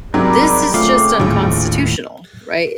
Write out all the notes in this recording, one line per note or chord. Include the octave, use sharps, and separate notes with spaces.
G#2 C3 F#3 G3 A#4 D5
C#3 A3 C4 F4 D6
A#1 D#2 A2